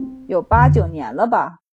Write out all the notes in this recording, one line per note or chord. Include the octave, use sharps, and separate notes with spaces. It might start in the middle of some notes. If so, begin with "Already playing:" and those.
Already playing: C4
F2 D3